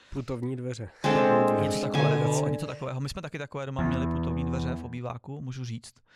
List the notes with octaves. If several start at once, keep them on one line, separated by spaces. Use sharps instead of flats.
G#3 C4 D4 A4
D3 G#5
E2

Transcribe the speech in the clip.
Putovní dveře. do něco, takového, něco takového. My jsme taky takové doma měli putovní dveře v obýváku, můžu říct,